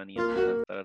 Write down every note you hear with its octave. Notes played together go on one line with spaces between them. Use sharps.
A#3 F4
A#3 F#4